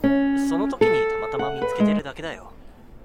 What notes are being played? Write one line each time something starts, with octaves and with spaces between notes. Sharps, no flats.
C#4
A4
F#5
B4
G#3